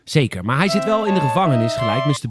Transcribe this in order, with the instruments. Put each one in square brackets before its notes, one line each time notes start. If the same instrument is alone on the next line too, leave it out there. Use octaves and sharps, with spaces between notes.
[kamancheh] C4 E5
[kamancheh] G#3 C#5 [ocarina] A5
[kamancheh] D#4 D#5 [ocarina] E5
[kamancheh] D5 C6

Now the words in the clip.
Zeker, maar hij zit wel in de gevangenis gelijk. Mr.